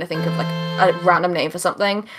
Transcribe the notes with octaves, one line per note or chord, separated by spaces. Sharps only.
E3 A4 C5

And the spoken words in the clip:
to think of like a random name for something.